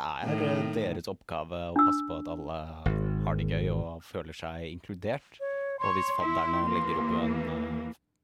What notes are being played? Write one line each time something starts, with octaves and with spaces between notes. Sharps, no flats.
A2 D#3
D4 E6
G#1
C#5
C#5 C6
E4
D#2 E3 A#3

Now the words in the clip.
er eh, deres oppgave å passe på at alle har det gøy og føler seg inkludert. Og hvis fadderne legger opp en eh,